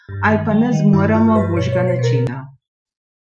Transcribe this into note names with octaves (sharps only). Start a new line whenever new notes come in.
G2
D#3
G3
D#3
G2 E4
G2 F4
G2 B4
B2 C#5
C#5
B2
C5
B2 A#4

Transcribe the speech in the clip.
ali pa ne zmoremo božjega načina.